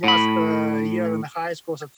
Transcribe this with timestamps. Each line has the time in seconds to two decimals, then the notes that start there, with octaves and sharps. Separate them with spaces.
0.04 A2 B5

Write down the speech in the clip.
last uh, year in high school. I said,